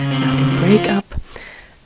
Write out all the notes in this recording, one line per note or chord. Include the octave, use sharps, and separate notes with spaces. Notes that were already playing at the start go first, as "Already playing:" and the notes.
Already playing: C#3
C4
C#3
F3
F4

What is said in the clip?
nach dem Breakup,